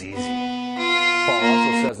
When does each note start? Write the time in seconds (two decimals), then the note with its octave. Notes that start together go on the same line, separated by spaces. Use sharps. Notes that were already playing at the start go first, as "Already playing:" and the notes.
0.14 B3
0.78 F4
1.41 A#3